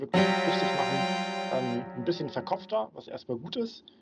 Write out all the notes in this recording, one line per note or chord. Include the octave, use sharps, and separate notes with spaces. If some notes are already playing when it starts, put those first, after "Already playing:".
F#3 G3 F4 G5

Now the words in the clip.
wirklich richtig machen. Ähm, ein bisschen verkopfter, was erstmal gut ist,